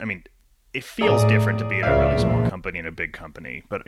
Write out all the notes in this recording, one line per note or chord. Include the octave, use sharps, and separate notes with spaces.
A2 G#4 D5 A#5
C#2 C#3 D5 E5 F5
A#1 E2 F3